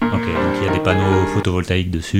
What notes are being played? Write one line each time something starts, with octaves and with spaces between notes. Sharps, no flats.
A#2 A#4
G3 D4 C5
D#3 A#4
G#4
G3 D4
A#4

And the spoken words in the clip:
Ok, donc il y a des panneaux photovoltaïques dessus.